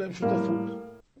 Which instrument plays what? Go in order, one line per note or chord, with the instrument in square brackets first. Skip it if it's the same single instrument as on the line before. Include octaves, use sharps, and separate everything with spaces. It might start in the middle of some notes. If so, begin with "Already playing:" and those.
[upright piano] A2 G3 A#3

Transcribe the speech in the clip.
להם שותפות,